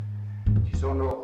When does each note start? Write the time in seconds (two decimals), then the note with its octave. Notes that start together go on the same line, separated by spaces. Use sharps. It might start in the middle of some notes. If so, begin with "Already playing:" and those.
Already playing: G#2
0.46 G#2
0.56 E2
0.73 E2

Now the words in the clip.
ci sono,